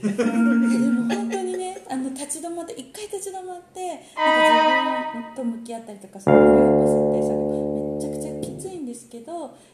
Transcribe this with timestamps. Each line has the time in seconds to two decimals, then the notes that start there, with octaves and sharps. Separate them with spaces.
0.23 A#3 A#4
4.18 D#4 B5
6.27 D2 F5